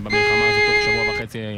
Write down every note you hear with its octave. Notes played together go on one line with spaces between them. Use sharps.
G#4 C7